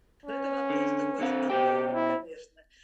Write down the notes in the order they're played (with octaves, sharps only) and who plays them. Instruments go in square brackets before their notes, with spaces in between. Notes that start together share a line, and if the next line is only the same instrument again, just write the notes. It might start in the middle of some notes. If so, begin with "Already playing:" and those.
[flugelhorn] C#4
[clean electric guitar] D3
D3 C4 F5
[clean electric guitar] B2 C5 G5 [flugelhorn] G4
[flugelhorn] E4